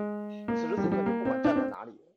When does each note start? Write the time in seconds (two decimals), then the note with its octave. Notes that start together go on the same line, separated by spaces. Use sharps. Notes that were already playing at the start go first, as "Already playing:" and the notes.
Already playing: G#3
0.48 A#3
0.77 G3
0.84 F3
0.92 G3
1.06 A#3
1.25 C4
1.44 D4
1.56 C4